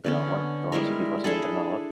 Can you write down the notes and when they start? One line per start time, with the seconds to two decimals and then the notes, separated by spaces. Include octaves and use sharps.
0.04 D3 B3 C#4
0.72 G3 G#3 E4 A#4
1.24 D4 E4 G#4 A4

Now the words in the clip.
pero bueno, todos los equipos sin entrenador,